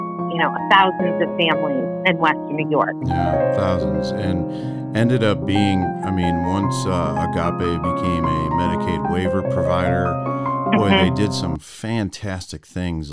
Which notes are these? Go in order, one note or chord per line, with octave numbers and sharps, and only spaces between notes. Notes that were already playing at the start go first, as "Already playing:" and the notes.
Already playing: F3 G#3 C#6
F3 C#6
G#5
D#4 A#5
G#5
G#3 C#5
C#5
F3
C#5
F3
D#4
D#3
C3
G5
F5
D#5
C#5
C3 C5
C5
G3
C5
D#3
C3
C3 C#5
G3
G5
F3 G5
G#5
C#4 G#5
A#5
C3 C6
A#5
G#3
G#5
F3 D#6
D#6
C#4 C#6
C#6
C3 C6
A#5
G#3
A#5
G3 G5
C5
C5
C3 C#5
C#5
D#5
C3 F5
D#6
C#4 C#6
C6
G3 F5
C3